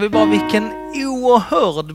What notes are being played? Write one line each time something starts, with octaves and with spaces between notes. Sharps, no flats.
D#4 F#4